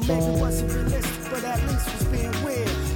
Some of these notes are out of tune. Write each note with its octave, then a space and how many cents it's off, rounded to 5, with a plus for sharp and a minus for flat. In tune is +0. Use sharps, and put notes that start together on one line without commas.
E3 -25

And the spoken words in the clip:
Maybe wasn't realistic, but at least was being weird.